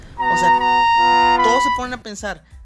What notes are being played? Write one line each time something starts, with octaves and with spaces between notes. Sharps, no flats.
B3 F#4 A#5
A#5
B3 F4
B5